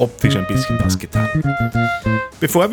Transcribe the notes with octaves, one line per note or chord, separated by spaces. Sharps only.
C#3 D#5
C3
A#2
A2
F#2
A2 D#5
D#3
C#3 F5
A#2
A#2 F5
A2 C5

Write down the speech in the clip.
optisch ein bisschen was getan. Bevor